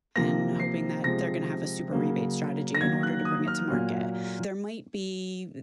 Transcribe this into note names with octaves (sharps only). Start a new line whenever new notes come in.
C3 F3 A#3 A#6
C7
C3 F3 G#3 A#6
C#3 F#3 A#3
A#6
D#3 F#3 A#3 G#6
F#6
D#6
F6
A#2 F#3 A#3